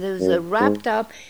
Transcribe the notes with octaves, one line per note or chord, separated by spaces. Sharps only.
F#2
G#2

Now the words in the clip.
There was a wrap top